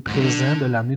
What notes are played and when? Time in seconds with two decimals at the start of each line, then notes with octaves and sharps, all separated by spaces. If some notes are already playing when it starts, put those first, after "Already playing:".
0.07 G#2
0.14 F#3
0.20 D3